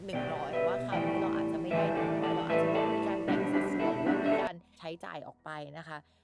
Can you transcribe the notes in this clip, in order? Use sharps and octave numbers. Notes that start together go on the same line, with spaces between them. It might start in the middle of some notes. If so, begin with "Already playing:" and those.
B2 G3 D5 G5
B4 E5
A2 E3 G3 D5 G5
A2 E3 G3 B4 E5
A4 D5
A4 D5
A2 G3 B4 E5
A4 D5
B2 G3 D4 G4
D4 G4
E4 A4
B2 D4 G4
G3
E5
A4